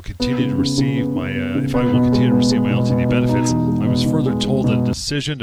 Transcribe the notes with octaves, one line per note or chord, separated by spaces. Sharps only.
B3
C#3
C#3
C#3
B3
C#3
B3
C#3
B3
B2
G#3
B3
G#3
B2
B2
B2
D#4
E2
G#3
B2
B2
G#3
G#3
B2